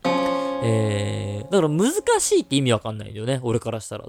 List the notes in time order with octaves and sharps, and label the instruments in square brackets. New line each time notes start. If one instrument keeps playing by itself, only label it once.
[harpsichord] F3 [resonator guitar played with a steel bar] C#4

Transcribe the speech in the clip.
えー、だから難しいって意味わかんないんだよね、俺からしたら。